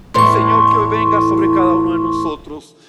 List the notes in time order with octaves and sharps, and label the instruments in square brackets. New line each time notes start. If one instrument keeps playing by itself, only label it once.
[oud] E2 A2 E3 [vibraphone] C6 C#6